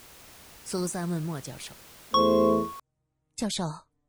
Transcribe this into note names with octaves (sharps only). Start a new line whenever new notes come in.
E2 A3 C5 C#6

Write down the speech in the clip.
苏三问莫教授：“教授，